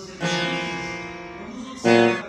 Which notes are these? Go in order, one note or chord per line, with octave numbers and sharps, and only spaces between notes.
E3 F3 A#3
A#2 F#3 B3